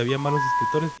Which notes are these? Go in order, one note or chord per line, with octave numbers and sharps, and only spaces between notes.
C#6
A5
B5
G#6